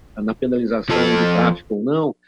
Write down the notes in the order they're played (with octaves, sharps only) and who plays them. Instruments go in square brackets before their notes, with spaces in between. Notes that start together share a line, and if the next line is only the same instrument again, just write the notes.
[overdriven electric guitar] F3 A4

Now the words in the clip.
na penalização do tráfico ou não.